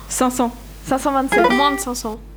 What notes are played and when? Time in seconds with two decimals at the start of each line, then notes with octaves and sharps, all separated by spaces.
1.32 G#4
1.38 F4
1.44 B4
1.50 G4